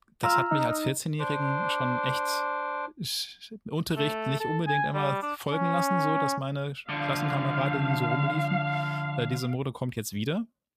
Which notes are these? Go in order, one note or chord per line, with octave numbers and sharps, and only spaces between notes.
F4 A#5 E6 F6
D#4
D4 C5 D6
A3
A4
G#5
G3
D4
C#4
D3 F3 F5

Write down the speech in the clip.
das hat mich als 14-Jährigen schon echt Unterricht nicht unbedingt immer folgen lassen, so dass meine Klassenkameradinnen so rumliefen. Äh, diese Mode kommt jetzt wieder.